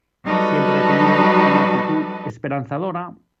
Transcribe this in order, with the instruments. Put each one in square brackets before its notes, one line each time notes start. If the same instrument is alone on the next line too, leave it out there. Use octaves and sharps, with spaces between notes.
[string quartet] F#3 G3 D#4 F#4 A4 B4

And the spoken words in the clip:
siempre ha tenido una actitud esperanzadora,